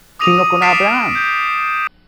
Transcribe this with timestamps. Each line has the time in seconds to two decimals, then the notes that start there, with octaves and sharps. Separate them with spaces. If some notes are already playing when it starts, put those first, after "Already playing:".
0.19 D6 D#6 A#6 D#7 F7
0.62 F6 A6 B6 C7 D7 E7
1.15 G6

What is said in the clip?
sino con Abraham.